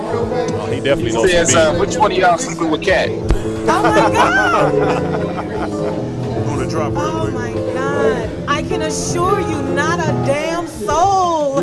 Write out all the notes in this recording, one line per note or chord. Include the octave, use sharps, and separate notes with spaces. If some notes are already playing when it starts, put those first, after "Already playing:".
Already playing: E3
A2 G#4
E3 B4
A2
A2
E3
F3
F3
A2
F3 C5
G#2
F3
E3
E3
G#2
F3 C5
A2
A2
A2
E3
E3
G#2 C5
G#2
G#2
D3 B4
C5
F2 B4
F2
G#2 C5
G#2
G#2
D5
E2 C5
B2
B2
A2
F3
A2
F3 C5
A2
A2
A2 C5
B4
F3
A4
A2 B4
E3
F2
E3
F2 A4
F2
C3
F3 G#4
A2
F3
E2
B2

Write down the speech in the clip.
Oh, he definitely He knows says, CB. uh, which one of y'all sleeping with Kat? Oh my god. Going to drop real Oh quick. my God. I can assure you, not a damn soul.